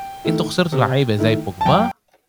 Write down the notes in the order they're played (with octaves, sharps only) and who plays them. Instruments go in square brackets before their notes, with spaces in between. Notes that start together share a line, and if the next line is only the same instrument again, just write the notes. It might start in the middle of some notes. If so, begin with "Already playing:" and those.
Already playing: [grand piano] G5
[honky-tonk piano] D#3 A3 E4
C3
D#3 A3 E4
[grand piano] A5
[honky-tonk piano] F#2 [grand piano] G5